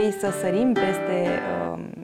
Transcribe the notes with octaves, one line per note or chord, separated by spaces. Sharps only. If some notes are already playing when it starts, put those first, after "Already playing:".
Already playing: G4
D3 A3 D4
E3 G3 D4 G4
A2 G3 B3 D4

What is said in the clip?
să sărim peste uh,